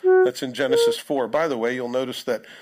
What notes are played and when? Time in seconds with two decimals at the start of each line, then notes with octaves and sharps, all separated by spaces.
0.04 F#4
0.69 A#4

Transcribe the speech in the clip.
That's in Genesis 4. By the way, you'll notice that